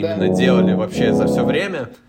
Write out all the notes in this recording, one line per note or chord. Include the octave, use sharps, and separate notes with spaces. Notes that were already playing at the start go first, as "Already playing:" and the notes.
F#2 D#3 F#3 A3
E2 C#3 F3 G#3 B3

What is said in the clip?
именно делали вообще за все время,